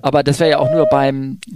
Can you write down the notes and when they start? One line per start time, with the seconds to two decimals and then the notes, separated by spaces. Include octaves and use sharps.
0.43 D5
0.51 E5
0.60 D#5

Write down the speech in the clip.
aber das wäre ja auch nur beim,